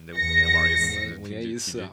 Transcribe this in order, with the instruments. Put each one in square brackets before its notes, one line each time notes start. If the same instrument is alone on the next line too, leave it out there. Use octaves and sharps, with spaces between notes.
[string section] E2 A#6 C#7